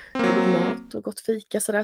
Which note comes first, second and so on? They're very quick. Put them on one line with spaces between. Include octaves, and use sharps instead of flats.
C4 A#3 F#3